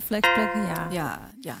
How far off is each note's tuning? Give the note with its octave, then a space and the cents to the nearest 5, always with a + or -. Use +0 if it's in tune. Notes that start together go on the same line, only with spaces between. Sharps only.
F4 +0 C5 -30 A#5 +10